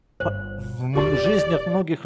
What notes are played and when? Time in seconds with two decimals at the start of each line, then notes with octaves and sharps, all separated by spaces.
0.20 G1 C5
0.95 D#1 D#3 F#4 G4 D5